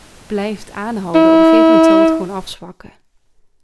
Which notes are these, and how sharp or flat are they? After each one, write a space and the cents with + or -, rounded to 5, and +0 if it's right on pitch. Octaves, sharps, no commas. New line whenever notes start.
E4 -30